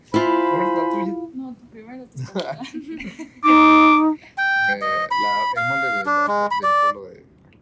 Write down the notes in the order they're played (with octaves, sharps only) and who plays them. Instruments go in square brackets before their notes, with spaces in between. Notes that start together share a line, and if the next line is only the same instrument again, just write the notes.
[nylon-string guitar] E4 F4 [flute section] C5 G#5 B5
[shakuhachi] D#4 [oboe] D6
[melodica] G5
D#5
B5
F5
D4
G#3
B5
D5